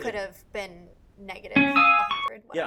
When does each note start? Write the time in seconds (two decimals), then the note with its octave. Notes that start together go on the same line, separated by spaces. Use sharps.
1.56 C#4
1.76 F5 G#5 D#6 E6
2.11 C#6